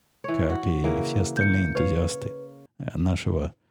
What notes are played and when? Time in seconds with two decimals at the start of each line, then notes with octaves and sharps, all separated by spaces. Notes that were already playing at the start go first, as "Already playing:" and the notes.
0.24 E3 C#5
0.49 F#4
0.84 C#3 E3 A#3
1.37 G6 C#7
1.75 B4 C#5 F5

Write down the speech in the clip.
как и все остальные энтузиасты э, нашего